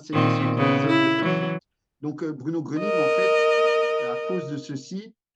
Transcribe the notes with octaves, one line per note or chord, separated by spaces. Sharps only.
A#2 D#3 C4
C#3 B3
E4
E3 F#3
A#4 D#5